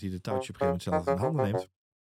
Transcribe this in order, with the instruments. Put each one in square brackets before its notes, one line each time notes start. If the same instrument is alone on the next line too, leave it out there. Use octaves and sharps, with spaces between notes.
[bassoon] C3
C#3
D#3
C#3
C3
C3
F#2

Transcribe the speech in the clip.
hij de touwtje op een gegeven moment zelf in de handen neemt.